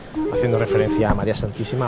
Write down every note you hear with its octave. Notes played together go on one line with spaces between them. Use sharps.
D#4
G#4
B4
G#4
G4
D#4